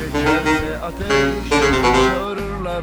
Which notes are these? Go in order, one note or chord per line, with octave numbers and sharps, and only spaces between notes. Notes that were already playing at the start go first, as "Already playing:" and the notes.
D3
D#3
D#3
C#3
D3
C#3
C3
B2
C3